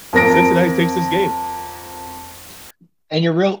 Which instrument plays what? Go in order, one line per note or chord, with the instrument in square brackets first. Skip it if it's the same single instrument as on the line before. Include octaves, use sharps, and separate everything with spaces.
[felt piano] F2 A#4 A#6 D7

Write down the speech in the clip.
Cincinnati takes this game. And you're real.